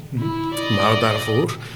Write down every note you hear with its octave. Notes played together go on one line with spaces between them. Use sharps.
E4
D5 D#5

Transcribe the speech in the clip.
Mm Maar daarvoor